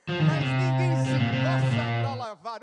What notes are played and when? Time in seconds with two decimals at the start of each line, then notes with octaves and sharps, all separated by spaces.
0.09 F3
0.20 D#3
0.30 C#3
0.41 C3
1.06 C3
1.19 A#2
1.32 C3
1.62 C3
1.71 A#2